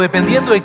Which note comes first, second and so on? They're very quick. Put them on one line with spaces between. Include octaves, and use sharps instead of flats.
F#2 G#3 F3 D3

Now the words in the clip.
dependiendo de